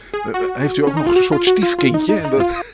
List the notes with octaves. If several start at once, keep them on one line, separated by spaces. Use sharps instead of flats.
G#4
F#4
C#4
D#4
F4
F#4
F4
F#4
F4
F4
D#4
D#4
D#4
F4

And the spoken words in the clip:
Eh, Heeft u ook nog een soort stiefkindje en dat,